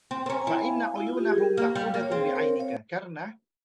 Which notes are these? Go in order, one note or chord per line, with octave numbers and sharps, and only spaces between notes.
C4
C4
C#4 A#5
G#5
E4
G5
F5 G#5
E4
F4
G4
G#4
G4 A#4
A#3
G3
A#3
C#5
C4 G#4 C5
A#4 C#5
C#5 F5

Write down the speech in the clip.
fa inna uyunahum maqudatun bi'ainika karena